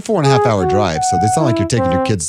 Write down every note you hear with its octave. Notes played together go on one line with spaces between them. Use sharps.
G#4
F#4
F#5
E4
C4